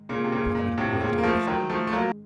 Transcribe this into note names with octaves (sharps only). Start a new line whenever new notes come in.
A#2 C#3
C3
A#2 C#3
A#2
A2 C3
C3
A#2 C#3
A#3
F3 A3
D#3 F#3
F3 A3
A3
F#3 A#3